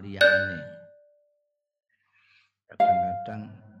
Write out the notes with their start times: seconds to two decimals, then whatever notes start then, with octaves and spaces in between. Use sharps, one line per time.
0.21 D5 F#6 G6
2.80 F5